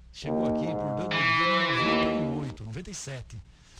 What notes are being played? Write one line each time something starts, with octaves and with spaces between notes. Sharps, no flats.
D#2
G#2
E3
C5
D#2